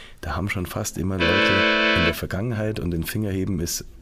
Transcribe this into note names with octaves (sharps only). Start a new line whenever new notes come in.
A3 E4 A4 B4 C5 D5